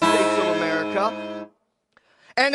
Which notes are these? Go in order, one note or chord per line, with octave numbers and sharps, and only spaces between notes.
G#2 E4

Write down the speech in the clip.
States of America. And